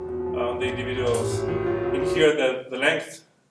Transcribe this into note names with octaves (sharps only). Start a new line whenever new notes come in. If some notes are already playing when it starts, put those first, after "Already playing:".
Already playing: E1 C#3 F3 F#4
E2
F3
C#3
A1
A1
A1
A1 G4
A1 F#4
D#3 F4
F#3 F4
C2
F#4
D#3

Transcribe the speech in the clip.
on the individuals. In here, the, the length,